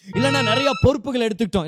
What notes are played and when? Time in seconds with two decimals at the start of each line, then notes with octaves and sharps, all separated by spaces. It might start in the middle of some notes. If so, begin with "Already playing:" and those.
0.15 A#2 D#3 A#4 E6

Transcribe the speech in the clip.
இல்லைன்னா நிறைய பொறுப்புகள் எடுத்துக்கிட்டோம்.